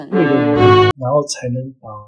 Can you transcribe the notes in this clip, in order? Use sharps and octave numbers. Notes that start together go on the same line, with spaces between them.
D3
G#1 F#4